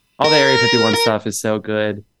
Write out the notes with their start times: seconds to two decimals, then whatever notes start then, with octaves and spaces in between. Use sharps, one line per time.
0.24 A#4
0.94 A#4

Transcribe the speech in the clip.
All the Area 51 stuff is so good.